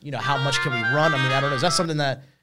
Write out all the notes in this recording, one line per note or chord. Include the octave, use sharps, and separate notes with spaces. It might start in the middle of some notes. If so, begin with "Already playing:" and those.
G4
A#4
F4
F5
G5
G4
D#4
G#4
G4
E5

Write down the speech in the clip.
You know how much can we run? I mean i don't know is that something that